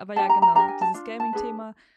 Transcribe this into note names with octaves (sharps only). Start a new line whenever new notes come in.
D4 G4 A#4 A5
A#5
A#5
D4 G4 A#4 A#5
G#5
A5
D4 F4
A5
D4 F4 G#4 B4